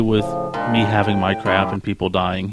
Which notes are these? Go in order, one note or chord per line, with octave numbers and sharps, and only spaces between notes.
A2 C#3 F3
A#2 G#3 D4 F4
A2 G5
F#2 C#4 E4 G4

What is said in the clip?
with me having my crap and people dying.